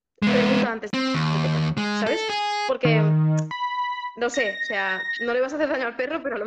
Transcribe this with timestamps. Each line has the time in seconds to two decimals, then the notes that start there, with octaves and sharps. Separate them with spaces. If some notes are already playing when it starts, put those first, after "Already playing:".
0.22 G#3 B3
0.94 C4
1.15 D#2
1.78 G#3
2.07 A4
2.30 G#4
2.85 D#3
3.51 B5
4.34 A#6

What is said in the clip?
pregunta antes de tocar, ¿sabes? Porque, no sé, o sea, no le vas a hacer daño al perro, pero a lo